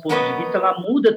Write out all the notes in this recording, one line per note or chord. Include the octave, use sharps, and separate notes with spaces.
F#3 A#3 B3 C#4 B4 D#5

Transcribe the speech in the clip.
ponto de vista, ela muda